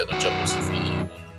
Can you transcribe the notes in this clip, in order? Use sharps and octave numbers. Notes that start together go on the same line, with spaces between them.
F#2 D#3 F#3 F#4
F#4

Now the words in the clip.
atunci poți să fii un